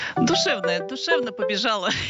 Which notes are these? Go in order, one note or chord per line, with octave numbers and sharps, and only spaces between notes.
C3 E3 G3 D5 F#5
E5 G5
D5 F#5
B4 D5
G4
G4 B4
A4 C5